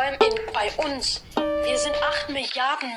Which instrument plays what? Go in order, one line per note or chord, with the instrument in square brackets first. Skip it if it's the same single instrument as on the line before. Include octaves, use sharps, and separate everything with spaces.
[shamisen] A4 A#4
[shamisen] D#4 [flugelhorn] D5